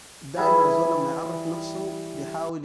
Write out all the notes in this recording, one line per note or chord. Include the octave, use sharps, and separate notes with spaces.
E3 G3 E4 G#4